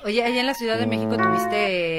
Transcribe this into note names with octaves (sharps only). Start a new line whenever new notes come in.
A#5
A2
F4 F#4